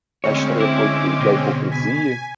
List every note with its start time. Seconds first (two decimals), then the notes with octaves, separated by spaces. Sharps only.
0.24 D2 G#3 C4 C#4 C#5
0.60 E4 D6
1.20 B2
1.71 G#5 B6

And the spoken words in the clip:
é a história da hipocrisia